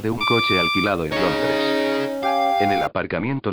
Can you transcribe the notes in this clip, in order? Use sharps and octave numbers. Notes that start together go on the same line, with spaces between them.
D6
C#4 D#4 G#4 C#5
G4 F5 G5 G#5